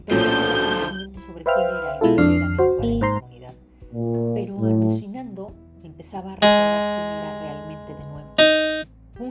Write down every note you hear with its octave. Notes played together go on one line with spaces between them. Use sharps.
A1 A#2 D3 F3 F#3 A4 G6
B4 C5 E5 F5 G5 F6
B2 G#3 E4 F4 A4
F2 D4 F6 C7
F#4 C5
G#1 A#3
G#2 C5 A#5 C6
A#2
A2
G#3
D#4